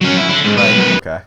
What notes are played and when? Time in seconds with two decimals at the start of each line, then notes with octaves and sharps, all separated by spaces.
0.01 F#3 C#4
0.17 E4
0.29 D3
0.45 G#2
0.58 B1 B4
0.78 F#2 B4